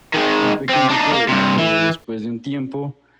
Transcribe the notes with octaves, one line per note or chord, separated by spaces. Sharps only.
D#3 G#3
C4 G4
D4 D#4
A#3
G2 C3
E3